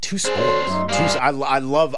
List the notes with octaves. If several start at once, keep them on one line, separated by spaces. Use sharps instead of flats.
C4 D4 G#4 C5
D3 F#4 A4 C#5 C6
F#2 F#3 A3 D#4
F3 G3 A#3 G#4 F5